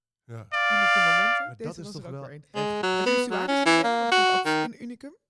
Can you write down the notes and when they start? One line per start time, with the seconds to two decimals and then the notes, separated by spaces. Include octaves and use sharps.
0.54 D5 F5
2.55 G#3
2.83 F#3
3.06 B3
3.31 F#3
3.48 C#4
3.66 E3
3.84 A#3
4.12 F#4
4.45 D#3